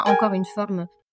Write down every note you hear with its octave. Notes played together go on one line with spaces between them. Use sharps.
G#4 A#4 G5 G#5